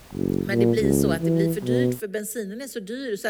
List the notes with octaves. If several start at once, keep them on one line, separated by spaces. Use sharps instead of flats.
F#1
A#2
C#2
E3
B2